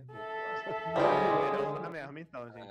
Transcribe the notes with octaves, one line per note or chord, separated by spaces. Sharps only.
A4 E5
D3 G3 G#3 F4 G4 C5 C#5